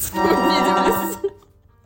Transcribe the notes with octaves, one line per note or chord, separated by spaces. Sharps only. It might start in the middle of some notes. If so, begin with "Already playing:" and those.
F#3 G3 E4 A#5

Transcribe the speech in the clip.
Мы едем в лесу.